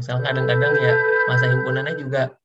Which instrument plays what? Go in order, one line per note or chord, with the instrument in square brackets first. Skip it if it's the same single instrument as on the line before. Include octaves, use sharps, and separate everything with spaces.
[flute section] A4 B4 G6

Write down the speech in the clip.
misalnya kadang-kadang ya masa himpunannya juga